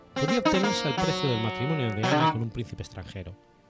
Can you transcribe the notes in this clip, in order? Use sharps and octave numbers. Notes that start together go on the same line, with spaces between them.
C4
C4
D#4
C4
A#3
F#3
F#3
D3
D#3